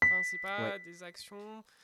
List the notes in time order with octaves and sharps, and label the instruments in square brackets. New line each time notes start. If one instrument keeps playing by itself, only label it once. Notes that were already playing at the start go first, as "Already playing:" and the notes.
[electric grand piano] B6